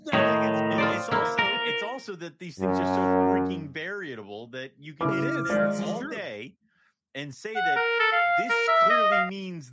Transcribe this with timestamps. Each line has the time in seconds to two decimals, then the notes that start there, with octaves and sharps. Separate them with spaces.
0.13 A2 D#3 D#4 C#5
0.78 F4 C5 D5
1.11 A#3 E4
1.39 A#4
2.60 F#2
5.01 C#3 E4 B4 D6 F6
5.50 D#3 F3 G#3 F4 D5
7.56 F#5
7.76 A#4
8.00 A4
8.12 F5
8.49 A#4
8.68 E5
8.89 D#5
9.12 F5